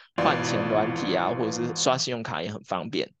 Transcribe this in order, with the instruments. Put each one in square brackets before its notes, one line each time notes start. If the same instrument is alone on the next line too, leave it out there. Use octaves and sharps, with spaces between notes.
[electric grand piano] G#1 B2 D5 [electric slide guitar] E3 F4